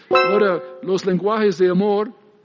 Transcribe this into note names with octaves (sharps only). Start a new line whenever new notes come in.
F#4 C5 E6